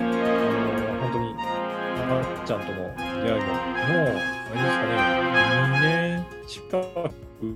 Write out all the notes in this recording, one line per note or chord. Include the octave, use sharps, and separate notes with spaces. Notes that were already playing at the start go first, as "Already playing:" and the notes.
Already playing: F3 A#3 C#4
D#5
A#5
F3 G#3 C4 A#5
G#5
G#5
F3 C4 G#5
A#5
G#5
G#5
F3 C4 G#5
G5
G#5
G#5